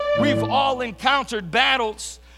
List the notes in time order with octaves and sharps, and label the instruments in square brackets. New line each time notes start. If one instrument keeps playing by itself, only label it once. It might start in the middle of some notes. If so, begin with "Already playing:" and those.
Already playing: [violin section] D5
[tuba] A2